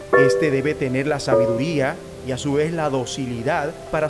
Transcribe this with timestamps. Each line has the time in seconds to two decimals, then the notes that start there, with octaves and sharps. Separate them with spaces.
0.13 G4 B4 D#5
1.32 F4 A4 C#5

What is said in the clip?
éste debe tener la sabiduría y a su vez la docilidad para